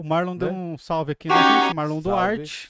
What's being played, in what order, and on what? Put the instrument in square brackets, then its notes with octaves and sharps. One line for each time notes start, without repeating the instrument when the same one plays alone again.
[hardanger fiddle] C#4 D#4 [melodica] F#4 G4 C#6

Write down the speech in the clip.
O Marlon deu Né? um salve aqui na gente, Marlon Salve, Duarte.